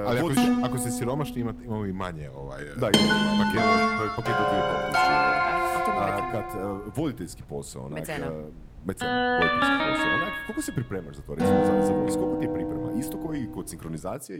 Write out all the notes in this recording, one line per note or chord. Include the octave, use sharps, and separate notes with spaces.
B3
G#3 C6
A5 F#6
A3 F5 C#6
C#3 F3 G3 F#5 C6
F3 F4 F#5 A5 C6 F6
B3
D5
C#4
D#4
C#5
G2 D#3 B3